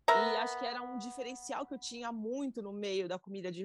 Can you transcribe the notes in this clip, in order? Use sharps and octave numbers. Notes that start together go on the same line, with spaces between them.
B3 A#4 E5 A#5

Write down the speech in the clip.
E acho que era um diferencial que eu tinha muito no meio da comida de